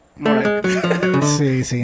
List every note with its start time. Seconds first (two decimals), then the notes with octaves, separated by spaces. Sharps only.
0.26 A3
0.45 G#3
0.64 F#3
0.84 F3
1.03 F#3
1.14 C#3
1.22 D3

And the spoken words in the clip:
Monarca. Sí, sí.